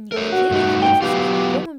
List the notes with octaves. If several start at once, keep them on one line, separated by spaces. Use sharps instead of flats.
A3 A#4 C#5
F#4
G2 A3 D#4
G5
F#3 B3 F4 G4